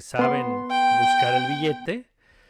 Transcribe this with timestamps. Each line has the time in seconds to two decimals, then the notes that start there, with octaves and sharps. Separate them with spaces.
0.19 B3 C6
0.71 G5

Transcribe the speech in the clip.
saben buscar el billete.